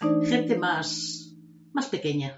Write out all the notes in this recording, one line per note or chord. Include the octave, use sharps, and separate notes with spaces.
E3 A3 D4 D#4 C5 D5